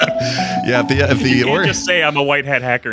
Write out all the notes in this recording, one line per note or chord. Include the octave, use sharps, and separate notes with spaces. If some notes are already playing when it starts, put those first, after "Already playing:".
B3 E5
B2
F#3 F#5
B3
C#4 A5
F#2
C#4
C#4
A3 A5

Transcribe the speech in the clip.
Yeah, if the if the you can't or- just say I'm a white hat hacker